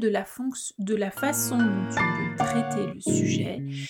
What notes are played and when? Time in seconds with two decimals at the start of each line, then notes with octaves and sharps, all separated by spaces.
1.17 A2 A#3 F6
1.59 C#4 F#6
1.97 D#3 F3 A5 B5 D6 A6 C7
2.40 D3 A#3 C#5 F5 F#5 D6
3.06 A2 C#3 F3 G3 A3 D#4
3.58 C#3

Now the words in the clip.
de la, façon dont tu peux traiter le sujet